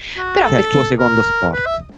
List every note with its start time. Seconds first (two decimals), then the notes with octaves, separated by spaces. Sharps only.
0.18 F#4
0.44 A4
0.99 A#4
1.53 B4
1.66 E5